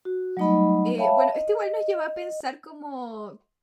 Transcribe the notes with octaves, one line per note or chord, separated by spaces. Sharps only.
F#4
F#3 G3 A3 D#4 D#5 B5
C#5 E5 F5 G5 A5 B5
D#5